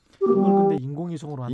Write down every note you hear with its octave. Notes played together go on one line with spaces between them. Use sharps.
G4
A#3
G3